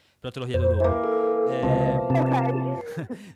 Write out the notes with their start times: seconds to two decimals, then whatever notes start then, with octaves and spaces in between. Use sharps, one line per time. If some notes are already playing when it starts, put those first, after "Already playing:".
0.54 F2 C5
0.80 E3 A#3
1.04 A4
1.63 C#2 C3 F3 D#5
2.10 C3 A5